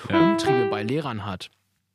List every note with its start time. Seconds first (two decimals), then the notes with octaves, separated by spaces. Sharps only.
0.13 E4
0.47 G4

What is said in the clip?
Ja. Umtriebe bei Lehrern hat,